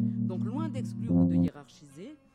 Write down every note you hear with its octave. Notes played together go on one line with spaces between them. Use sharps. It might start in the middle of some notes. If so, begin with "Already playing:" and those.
Already playing: A#2 G3 A#3
G2 F3 C4